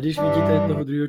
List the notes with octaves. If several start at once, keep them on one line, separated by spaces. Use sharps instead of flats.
G2 E3 D4